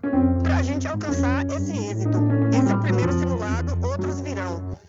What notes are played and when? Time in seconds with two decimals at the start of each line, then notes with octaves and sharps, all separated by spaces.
0.03 C#4
0.13 F2 C4
0.37 F2
0.61 F#2
0.93 G#2
1.08 F2 C#4
1.26 F2
1.33 F#2
1.48 F#2
1.58 G2
1.74 G#2
1.89 A2
2.05 D#4
2.17 D4
2.30 C#4
2.42 C#4
2.54 C4
2.66 G3
2.89 F#3
3.02 F2 F3
3.18 F2
3.31 F2
3.34 F#2
3.44 F2
3.51 E2
3.63 F2
3.74 F2
3.86 F#2
3.99 F#3